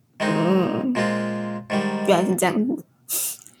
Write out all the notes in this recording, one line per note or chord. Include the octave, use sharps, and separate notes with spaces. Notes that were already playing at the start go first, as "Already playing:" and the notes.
D#3 G#3 C4 D#4
A#2 G#3 C4 F4
G#2 D#3 G3